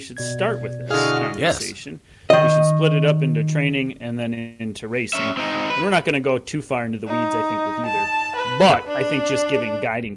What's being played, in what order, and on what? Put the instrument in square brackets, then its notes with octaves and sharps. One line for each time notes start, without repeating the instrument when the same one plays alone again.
[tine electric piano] B2 D5 G#6
[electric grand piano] D3 G#4 [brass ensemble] E4 F#4 D#5 [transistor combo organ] F5
[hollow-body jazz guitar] D#3 D#5
[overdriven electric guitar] C#4 E5
C4 D#4
B4
[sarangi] D#4
A5
B4
D4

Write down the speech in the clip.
should start with this conversation. Yes we should split it up into training and then into racing. and we're not going to go too far into the weeds, I think, with either. But I think just giving guiding